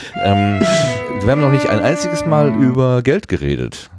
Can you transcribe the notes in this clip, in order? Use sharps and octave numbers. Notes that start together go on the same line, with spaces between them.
F5
E5
B3
D4
D4
A2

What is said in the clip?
Ähm, wir haben noch nicht ein einziges Mal über Geld geredet.